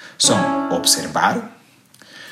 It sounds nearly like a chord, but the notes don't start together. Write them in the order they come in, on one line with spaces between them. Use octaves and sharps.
D4 C#4 E4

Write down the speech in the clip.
Son observar,